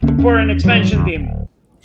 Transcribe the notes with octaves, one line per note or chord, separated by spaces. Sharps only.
C#2 D3 A#3 C#4
E2 C#4
G#2 E3 F#3 G3
B1 F2 D3
D1